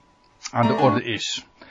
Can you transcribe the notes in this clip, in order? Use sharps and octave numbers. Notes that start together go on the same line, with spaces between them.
A3 D5 A#5
D4 F#4 G#5